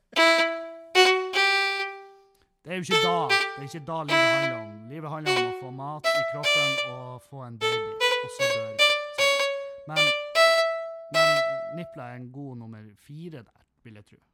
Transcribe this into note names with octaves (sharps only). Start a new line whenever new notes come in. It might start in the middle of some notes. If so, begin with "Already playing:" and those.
E4
F#4
G4
A4
G4
E4
F#4
E5
D5
A4
B4
C#5
D5
C#5
D5
E5
E5